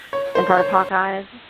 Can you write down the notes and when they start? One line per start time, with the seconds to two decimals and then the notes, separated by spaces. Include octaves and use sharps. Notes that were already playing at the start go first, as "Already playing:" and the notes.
0.13 C#5
0.35 C5
0.57 C#5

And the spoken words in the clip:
and part of Hawkeye's.